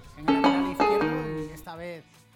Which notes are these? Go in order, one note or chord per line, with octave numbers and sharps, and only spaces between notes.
C#4 A4
C#4 B5
G#4 A4
D#3